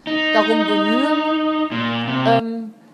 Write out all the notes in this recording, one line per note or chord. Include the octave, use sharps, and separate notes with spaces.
D#4
A#2
C3